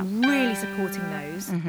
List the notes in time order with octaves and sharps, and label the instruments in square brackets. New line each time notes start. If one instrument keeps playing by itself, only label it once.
[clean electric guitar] G3 G5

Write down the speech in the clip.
and really supporting those. Mm-hmm.